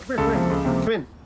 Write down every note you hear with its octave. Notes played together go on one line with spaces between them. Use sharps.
C#2 A4
C3 F3 A#3
C#2
C3 F3 A#3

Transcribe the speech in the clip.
Come here, come here, come in.